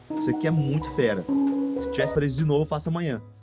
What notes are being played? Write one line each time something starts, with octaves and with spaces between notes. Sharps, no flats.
D#4
F#5
B4
B5
B4
C#4
B4
B4
D#5